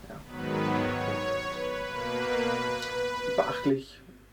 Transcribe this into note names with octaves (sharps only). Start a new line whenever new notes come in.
G#2 D#3 F#3 B3 B4
C#5
B4
B2 A#3 B4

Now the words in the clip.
Ja. Ja. Beachtlich